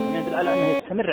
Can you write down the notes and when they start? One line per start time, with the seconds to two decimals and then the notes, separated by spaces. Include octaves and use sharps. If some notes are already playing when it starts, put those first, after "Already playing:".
Already playing: A3 C4 A4
0.42 C#4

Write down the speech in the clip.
يعني يدل على أنه يستمر